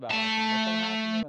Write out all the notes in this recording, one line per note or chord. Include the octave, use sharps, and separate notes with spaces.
A3 A5